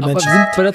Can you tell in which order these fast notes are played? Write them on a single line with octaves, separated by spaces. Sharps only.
G#5 D#5 E5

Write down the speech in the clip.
Aber wir Mention. sind bei der